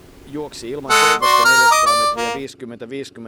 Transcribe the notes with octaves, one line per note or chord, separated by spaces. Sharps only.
G#3 A4 F#5
F#4 D5 C6
A#4 A#5 F6
D#5 D6
D5
A#3